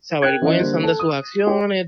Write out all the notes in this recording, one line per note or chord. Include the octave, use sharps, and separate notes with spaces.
A#4 G5 F#6 G#6
E3 C#4 E4 F4 D#5
D3 G3 A#3 C5
A4
D#6
G4 C#5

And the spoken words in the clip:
se avergüenzan de sus acciones,